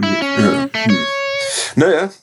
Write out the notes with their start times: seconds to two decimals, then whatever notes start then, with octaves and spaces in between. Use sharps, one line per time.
0.03 E4
0.22 C#4
0.75 A3
0.90 C#5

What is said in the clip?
wie, ja. Hm. Naja,